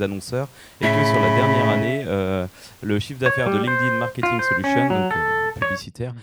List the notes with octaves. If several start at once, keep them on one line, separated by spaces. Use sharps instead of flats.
A2 C#3 E5 B5
C#5
G3
C5
F4
C5
C#4
F#3
A4
C#5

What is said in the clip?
annonceurs et que sur la dernière année, le chiffre d'affaires de LinkedIn Marketing Solution, donc publicitaire,